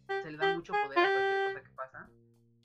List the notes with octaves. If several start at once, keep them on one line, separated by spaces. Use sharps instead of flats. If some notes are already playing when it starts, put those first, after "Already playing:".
G4
G4
G#4
F4
G4